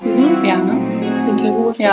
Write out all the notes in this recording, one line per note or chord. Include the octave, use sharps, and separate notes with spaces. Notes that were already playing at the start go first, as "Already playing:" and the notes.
Already playing: E3 G3 C4 F4
E4 F#4
A#2 F#3 A3 C4 D#4
F#4 G#4